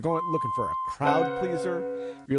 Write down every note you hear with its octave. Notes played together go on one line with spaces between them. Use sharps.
C6
C#3 B4 C5 F#5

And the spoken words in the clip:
going looking for a crowd pleaser, if you're